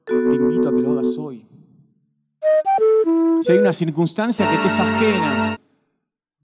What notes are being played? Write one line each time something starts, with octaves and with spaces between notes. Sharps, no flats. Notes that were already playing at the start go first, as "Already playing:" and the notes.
B3 F#4 A4
D#5
G5
A4
E4
B4
G2 A3 A#5 F6 E7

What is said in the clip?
te invito a que lo hagas hoy. Si hay una circunstancia que te es ajena,